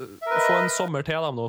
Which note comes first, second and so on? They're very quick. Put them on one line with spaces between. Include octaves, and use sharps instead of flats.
E5 A#4 B4 D#5